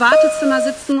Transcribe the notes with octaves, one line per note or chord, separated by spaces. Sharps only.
D#5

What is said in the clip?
Wartezimmer sitzen